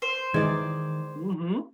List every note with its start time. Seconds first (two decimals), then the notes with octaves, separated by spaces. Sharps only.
0.02 C5
0.34 D#3 E3 G#3 D5 G#6